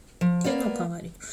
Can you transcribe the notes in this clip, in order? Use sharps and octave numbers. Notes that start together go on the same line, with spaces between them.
F3
A#3 B3 D5 F5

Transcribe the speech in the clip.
ていうのを考える。